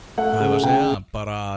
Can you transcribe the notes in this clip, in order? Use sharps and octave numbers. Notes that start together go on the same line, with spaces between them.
A3 F#5
C#3
C#3 G5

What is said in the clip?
hvað hefur að segja, bara